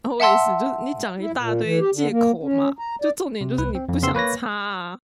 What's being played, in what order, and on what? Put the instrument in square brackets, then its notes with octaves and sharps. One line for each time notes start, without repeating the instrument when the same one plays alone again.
[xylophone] E5 F#5 A5 C6 E6
[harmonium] E4
A#2
E3
G4
D3
A#3
C#4
A#5
D5
[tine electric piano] C3
C2 B4
C4
F2
C#3 B3 C4 C6 E6
A#3 B4 C#5 A#6